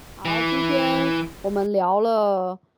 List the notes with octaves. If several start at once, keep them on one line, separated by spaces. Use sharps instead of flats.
E3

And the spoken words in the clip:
好，今天我们聊了